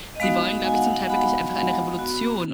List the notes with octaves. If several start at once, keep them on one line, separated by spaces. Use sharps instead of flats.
D#5
G#3 B3 D#4 F#4 F5
G#5
F#5
F5
F#5
G#3 B3 D#4 F#4 B5
B3 F#4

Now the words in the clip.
sie wollen, glaube ich, zum Teil wirklich einfach eine Revolution.